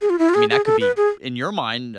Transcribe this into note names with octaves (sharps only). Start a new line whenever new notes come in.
G#4
F4
E4
F4
G#4
G#4
A4
B4
G#4